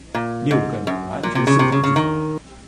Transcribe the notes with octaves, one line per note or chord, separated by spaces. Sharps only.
A#2
G#2
F#2
A#2
C3
C#3
C3
C#3
C#3
D#3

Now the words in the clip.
六根完全设在一句佛号。